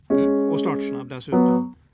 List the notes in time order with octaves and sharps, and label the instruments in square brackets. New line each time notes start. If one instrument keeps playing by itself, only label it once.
[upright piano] G#3 C#4
F#3 B3